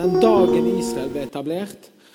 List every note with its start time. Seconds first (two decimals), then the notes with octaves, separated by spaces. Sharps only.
0.03 F#4
0.15 F#4
0.26 F4
0.37 A#3
0.48 A#4